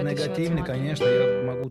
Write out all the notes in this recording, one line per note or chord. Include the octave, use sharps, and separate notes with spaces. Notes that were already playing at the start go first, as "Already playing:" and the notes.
Already playing: G3 B4
E3
E2
G3
G3 G4 B4
E2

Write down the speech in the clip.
негативное, конечно, я могу